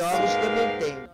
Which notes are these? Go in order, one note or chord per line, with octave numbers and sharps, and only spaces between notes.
G#2 B2 A#3 A#4 F5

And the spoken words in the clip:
jovens também têm.